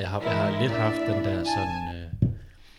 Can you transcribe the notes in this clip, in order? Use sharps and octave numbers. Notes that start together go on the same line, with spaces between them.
E3 G#3 E4 A#4 E5
A#2 D4 E4 D5 E5
G#5 A5